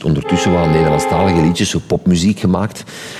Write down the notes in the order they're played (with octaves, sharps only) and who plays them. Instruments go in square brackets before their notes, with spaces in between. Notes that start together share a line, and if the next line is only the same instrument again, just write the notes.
[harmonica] C4 G#4 A4